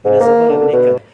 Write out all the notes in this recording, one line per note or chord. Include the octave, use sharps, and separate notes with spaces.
G#2
A#3
D3
B2